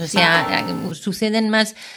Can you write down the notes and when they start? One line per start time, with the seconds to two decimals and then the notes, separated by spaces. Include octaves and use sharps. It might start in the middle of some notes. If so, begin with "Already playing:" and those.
0.16 A3 A4 A5
0.34 C4 D4 A4 A#4